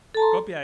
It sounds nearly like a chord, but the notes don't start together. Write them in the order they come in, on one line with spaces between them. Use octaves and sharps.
A4 A5 A#5 C6